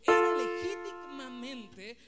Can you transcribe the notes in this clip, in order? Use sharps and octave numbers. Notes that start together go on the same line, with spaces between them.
F4 A4